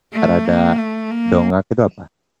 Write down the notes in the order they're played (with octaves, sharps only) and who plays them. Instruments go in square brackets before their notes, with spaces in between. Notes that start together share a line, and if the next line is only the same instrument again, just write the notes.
[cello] A3
A#3
A3
A#3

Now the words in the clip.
rada dongak itu apa?